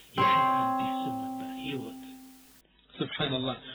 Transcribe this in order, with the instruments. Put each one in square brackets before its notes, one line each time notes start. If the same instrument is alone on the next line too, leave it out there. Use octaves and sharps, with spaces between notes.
[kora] C4 C5 C#5